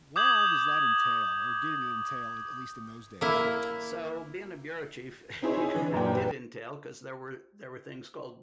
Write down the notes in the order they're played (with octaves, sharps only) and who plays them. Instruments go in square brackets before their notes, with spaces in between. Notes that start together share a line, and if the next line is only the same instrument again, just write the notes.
[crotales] D6 D#6 G6 G#6 F#7
[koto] A#3 E4
[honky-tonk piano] C4 D#4 E4 G#4 C5 C#5
G#5
D3 E3
F#2 A#2 D4 G5
G4 B4